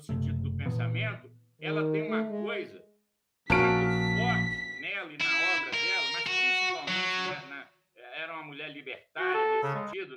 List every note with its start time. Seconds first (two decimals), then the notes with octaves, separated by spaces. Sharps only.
0.09 F#1 C3 A3
0.66 A#2 E3 B3
1.62 D#3
2.08 A3
2.29 G#3
3.50 A#1 A#3 C#4 F#4 A5 F6 B6 D7
5.21 E4
5.74 A#4
6.27 F#4
6.88 F#3
9.19 F#4
9.34 A4
9.63 C#3
9.75 G#3